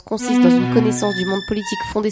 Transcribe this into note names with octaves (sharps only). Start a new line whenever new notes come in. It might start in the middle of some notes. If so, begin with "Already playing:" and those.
B3
B2
A6
A#5